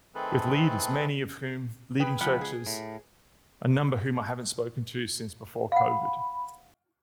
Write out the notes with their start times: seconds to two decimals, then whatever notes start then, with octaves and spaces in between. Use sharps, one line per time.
0.15 D#3 A3 C4 G#4 A4 B4
1.99 G#4 B4 G5
2.21 C#2 F3 F#5 G5 B5
2.41 G#4
2.67 A2
5.72 F5 F#5 B5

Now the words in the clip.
with leaders, many of whom leading churches, a number whom I haven't spoken to since before COVID.